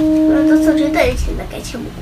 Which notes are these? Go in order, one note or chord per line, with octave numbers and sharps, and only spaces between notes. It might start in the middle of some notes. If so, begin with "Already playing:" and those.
Already playing: D#4